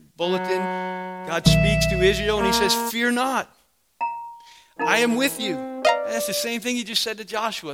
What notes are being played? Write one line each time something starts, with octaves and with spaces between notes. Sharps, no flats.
F#3
A#1 D#3 F#3 E5
A#3
A#5
E3 D#4 A#4 A#5
C4
B4 D5 D#5 F5 A#5